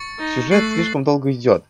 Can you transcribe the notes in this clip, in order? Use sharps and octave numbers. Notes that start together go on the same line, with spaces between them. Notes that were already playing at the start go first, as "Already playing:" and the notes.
Already playing: C#6 A6 C#7
D#4
A3 C#6 F#6 A6 C7 F#7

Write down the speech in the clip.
Сюжет слишком долго идет.